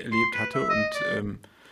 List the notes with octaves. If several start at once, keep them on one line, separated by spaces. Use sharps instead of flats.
C6
B4
E5
D#5
D5